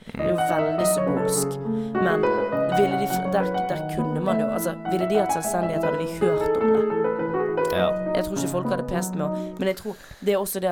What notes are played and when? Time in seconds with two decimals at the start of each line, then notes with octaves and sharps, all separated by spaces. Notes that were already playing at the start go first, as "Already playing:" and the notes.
0.19 E3 D#5
0.38 F#5
0.49 D#4
0.59 E5
0.78 F#3 D#5
0.98 C#5
1.06 C#3 B4
1.17 A4
1.36 C#3 G#4
1.65 A3
1.94 G#3 F#4
2.09 G#4
2.23 E4 B4
2.38 B4
2.52 C#3 D#5
2.72 F#5
2.82 C#4
2.91 F#5
3.10 F#3 F#5
3.25 C#5
3.40 E4 B4
3.54 F#5
3.70 D#3
3.98 B3
4.27 A3 E5
4.57 E3
4.85 E3 F#5
5.01 E5
5.15 E4 F#5
5.29 G#5
5.44 G#3 E5
5.63 E5
5.73 E3
5.83 B4
6.02 E3
6.21 G#4
6.32 D#4
6.41 A4
6.61 A3 A4
6.75 G#4
6.90 E3 A4
7.04 B4
7.18 E3 B4
7.34 F#4
7.39 G#4
7.48 E4
7.57 B4
7.77 F#3 D#5
8.06 D#4
8.36 C#3
8.65 B3
8.94 F#3
9.23 D#4